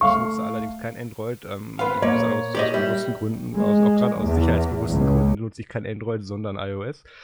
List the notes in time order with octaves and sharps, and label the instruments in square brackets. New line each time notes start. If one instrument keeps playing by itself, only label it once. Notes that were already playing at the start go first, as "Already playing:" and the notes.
[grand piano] A3 F5 C#6
[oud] B3 C4 B4 [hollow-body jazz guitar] F5
[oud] A#2 [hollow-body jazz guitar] A#3 [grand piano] C#5
[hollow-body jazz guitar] G4 D5 D#5
G3 E5
[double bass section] G#3
E2
C#2